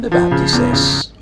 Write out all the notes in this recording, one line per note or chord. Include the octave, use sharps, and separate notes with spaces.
F3
C#3
E2
C#3